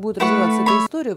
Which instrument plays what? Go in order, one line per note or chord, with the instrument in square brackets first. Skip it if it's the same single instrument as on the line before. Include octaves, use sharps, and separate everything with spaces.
[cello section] A3 [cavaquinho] E4 B4 F#5 C#6
[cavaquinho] C#5 E5 B5